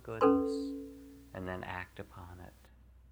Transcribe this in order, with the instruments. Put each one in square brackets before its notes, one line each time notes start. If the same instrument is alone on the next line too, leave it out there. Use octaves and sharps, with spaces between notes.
[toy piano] C#4 A4 B4 C6